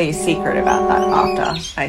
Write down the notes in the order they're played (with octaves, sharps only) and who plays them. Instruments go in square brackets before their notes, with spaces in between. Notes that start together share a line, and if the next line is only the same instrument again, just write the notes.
[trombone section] G3 G#3 F#4